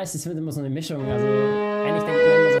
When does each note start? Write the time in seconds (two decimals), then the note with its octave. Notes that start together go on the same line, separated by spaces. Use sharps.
1.03 G#3
2.10 B4